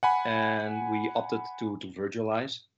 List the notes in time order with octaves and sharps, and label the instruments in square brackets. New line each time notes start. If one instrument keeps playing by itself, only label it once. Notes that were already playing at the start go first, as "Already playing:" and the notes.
[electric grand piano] F#5 G#5 B5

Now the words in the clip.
and we opted to to virtualize,